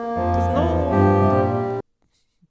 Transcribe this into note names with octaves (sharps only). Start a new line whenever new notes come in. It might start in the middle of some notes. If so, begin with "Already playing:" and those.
Already playing: A#3
F2 F3
E2 F3
G2 G4
C3
A#2 G3